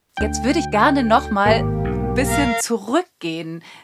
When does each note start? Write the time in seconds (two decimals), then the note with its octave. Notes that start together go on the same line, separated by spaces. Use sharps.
0.17 D2 G5
1.46 G#1 A2 A#3 G4
1.84 B1 G#2
2.27 A#4 F5